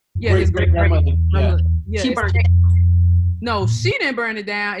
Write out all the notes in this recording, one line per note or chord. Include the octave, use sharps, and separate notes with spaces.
F#2
E2
F2
E2
F2
A2
A#2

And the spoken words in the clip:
yeah, great his great great grandmother. Yeah. yeah, she burned it. No, she didn't burn it down.